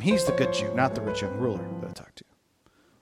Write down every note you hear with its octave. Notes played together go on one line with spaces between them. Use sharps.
F3 C5
F3 C#5
F3 C5
G#2
G#2
A3
G#2 B4
C4
G#2
F3
F3